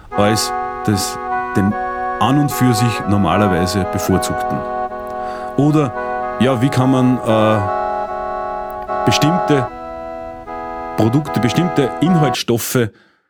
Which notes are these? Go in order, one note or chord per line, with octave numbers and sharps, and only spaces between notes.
B3 F#4 G#4
B3 F#4 G#4
B4
B3 F#4 C#5
B3 F#4 G#4
G#4
C#5
E5
G#3 B3 F#4 B4
F#4
G#4
E5
G#3 B3 F#4 F#5
G#3 B3 F#4
G#3 B3 F#4 G#4
B4
G#4
G#3 C#4 F#4 G#4
G#3 C#4 F#4 B4
E5
G#3 C#4 F#4
G#3 C#4 F#4 E5
B3 E4
B3 E4 G#4
B3 E4 G#4
B3 E4 F#4